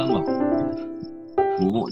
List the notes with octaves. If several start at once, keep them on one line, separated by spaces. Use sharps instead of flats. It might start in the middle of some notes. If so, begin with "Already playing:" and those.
Already playing: E4
G4
C4
D4
E4
G4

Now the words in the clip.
Allah. Buruk